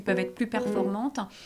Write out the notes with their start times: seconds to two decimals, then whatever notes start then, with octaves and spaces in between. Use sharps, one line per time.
0.07 F#3 B3
0.55 B3
0.65 G#3
0.75 F#3 B3